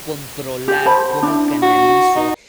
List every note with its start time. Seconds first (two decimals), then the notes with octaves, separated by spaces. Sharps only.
0.68 G4
0.86 C5 A5 B5
1.23 D4 E4
1.62 F#4
2.16 D#4